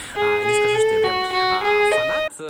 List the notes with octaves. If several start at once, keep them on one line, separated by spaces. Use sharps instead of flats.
G#4
G#4
A4
F#4
F#4
G#4
D#5